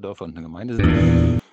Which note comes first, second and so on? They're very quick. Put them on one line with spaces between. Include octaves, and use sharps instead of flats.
G2 E2 A#2